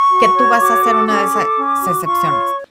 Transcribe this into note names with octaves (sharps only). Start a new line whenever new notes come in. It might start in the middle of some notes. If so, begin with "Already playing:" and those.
Already playing: C#6
F#4
C#5
F#4 D6
A4
C#4 D6
A4
C#4
F#4
F4 C#6
C#5